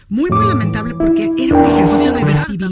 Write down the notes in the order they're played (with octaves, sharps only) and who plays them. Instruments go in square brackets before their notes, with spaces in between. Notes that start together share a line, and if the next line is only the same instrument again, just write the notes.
[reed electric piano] F2 A2 D6
E3
E4
[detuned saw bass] E2 [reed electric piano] D4 A#4 G5
[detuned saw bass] D3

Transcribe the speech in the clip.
Muy, muy lamentable porque era un ejercicio podían de operar también, ¿eh?